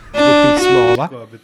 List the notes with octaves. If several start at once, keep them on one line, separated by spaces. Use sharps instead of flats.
D4
F#4